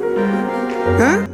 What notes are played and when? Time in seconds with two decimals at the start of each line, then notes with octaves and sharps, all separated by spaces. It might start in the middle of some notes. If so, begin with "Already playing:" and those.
0.16 G3 C4 F4 A#4 G5
0.31 A#3
0.45 C4 G4 A#4 F5
0.75 G4 A#4 F5
1.05 G3 F4 C5 D#5